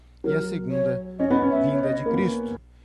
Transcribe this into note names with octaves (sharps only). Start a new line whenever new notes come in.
F#3 A#4
C#5
C#4 D#5
B3
C#4
E5
C#5
D#5
A#3
B3